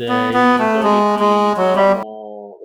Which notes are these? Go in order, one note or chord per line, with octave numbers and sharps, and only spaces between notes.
B3
B3
A3
G#3
G#3
F#3
G3